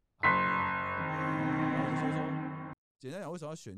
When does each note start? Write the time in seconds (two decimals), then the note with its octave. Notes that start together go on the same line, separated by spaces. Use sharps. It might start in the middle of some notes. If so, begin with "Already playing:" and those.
0.23 F#1 C6 B6
0.98 D#3 C4